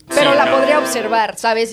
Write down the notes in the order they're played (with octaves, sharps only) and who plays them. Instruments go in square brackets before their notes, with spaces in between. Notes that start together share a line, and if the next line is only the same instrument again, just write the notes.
[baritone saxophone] C3 [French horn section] A#3 E4 [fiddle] B4 C5 [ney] E5